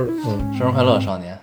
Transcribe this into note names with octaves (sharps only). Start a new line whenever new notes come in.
E4
D#4
D4
G#2 C#4
C4
B3
C4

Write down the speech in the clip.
儿的，嗯生日快乐，少年！